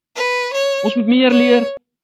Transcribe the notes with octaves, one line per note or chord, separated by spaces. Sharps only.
B4
C#5
C#5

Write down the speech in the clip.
Ons moet meer leer.